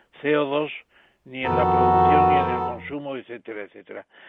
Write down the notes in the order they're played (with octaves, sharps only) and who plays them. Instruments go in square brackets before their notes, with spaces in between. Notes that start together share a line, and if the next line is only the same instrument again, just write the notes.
[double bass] F2 D#3 [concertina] B3 D#4 A4 [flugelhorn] F#4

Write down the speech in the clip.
CO2 ni en la producción ni en el consumo, etcétera, etcétera.